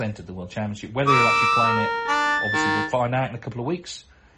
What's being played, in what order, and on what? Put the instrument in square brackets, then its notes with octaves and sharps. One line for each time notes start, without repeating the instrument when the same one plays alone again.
[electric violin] A#4 D7 [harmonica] D6 E6
[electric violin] A#4
[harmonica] D4 [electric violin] A6
[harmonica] D#3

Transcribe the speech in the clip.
entered the World Championship. Whether he'll actually play in it, obviously we'll find out in a couple of weeks.